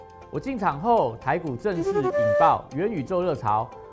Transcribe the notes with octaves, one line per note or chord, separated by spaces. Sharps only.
E4
G4
G#4
F#4
D5